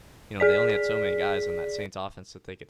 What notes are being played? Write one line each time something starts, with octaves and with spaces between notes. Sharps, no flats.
G#4 D5 B6